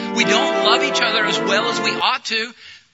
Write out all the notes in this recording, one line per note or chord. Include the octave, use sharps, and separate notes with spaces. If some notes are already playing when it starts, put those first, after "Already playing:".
Already playing: G3 A#3 D4
E4 G4
F3 C#4
E4
D3 F3 A#3 C#4
F4